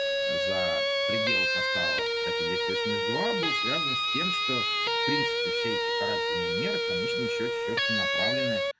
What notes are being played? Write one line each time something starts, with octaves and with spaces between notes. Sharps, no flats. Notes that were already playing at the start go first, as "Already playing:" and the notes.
Already playing: C#5
C5
A#4
G#4
A#4
C#5